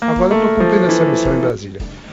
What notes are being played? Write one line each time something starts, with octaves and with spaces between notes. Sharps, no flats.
A#3
A3
F3
E3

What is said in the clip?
Agora eu estou cumprindo essa missão em Brasília.